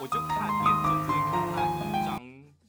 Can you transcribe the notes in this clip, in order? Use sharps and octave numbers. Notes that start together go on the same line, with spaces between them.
D#2 D#6
A#5
G#3
C6
D#2
D#6
G#1 D6
D3 C6
F3 A#5
D#2 G#5
G#3
G5